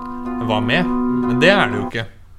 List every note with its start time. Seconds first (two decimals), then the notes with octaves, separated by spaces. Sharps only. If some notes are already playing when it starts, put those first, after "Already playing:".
Already playing: B3 F4
0.25 B2 B3 F4
0.74 B2 B3 F4
1.23 B2 B3 F4
1.70 F3 B3 E4 G4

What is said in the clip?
var med, Mm. men det er det jo ikke.